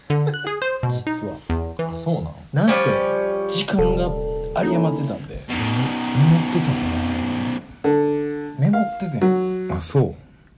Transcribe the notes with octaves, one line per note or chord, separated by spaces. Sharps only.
D3
F#6
G#4
C5
B2
D#4
E2
E3
F3 G3 C#4
D#1 C3 G3 A4
A#3 C#4 D#4 E4
B2 D#3
D3
F5
F#3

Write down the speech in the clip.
実はあそうなの？なんせ時間が有り余ってたんで。俺もメモってたかな。メモってたやん。あそう。